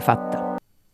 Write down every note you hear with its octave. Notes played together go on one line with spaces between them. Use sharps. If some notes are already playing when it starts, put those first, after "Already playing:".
Already playing: G2 D3 F#3 B3
D#5
C5